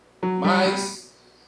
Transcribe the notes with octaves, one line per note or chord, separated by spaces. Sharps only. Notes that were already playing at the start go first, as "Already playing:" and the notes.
F#3
G3
G3